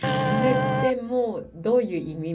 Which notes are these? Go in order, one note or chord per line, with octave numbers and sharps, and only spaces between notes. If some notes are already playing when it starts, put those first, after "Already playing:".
C2 D3 C5 G5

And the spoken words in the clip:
うん。それってもうどういう意味？